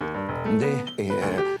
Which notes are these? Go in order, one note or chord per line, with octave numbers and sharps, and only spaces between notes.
D#2
G2
E1
A3
B3
G7
B4
D2
G4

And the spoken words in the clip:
de eh,